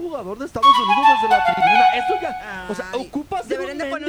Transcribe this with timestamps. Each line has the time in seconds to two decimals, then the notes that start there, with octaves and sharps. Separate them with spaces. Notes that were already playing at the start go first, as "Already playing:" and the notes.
0.63 C#6
0.74 B5
0.88 G#5
1.03 A5
1.31 F#5
1.45 F5
1.59 F#5
1.67 G#5
1.75 F#5